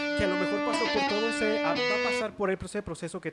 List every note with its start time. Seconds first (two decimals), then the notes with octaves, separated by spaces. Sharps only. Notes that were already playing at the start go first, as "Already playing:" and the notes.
Already playing: D4
0.74 E4
0.86 D4
0.97 C#4
1.09 D4
1.76 B3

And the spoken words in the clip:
que a lo mejor pasó por todo ese, va a pasar por ese proceso que